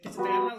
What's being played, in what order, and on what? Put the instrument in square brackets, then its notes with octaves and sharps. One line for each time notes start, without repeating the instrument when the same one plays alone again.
[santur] G3 B3 F#4 B4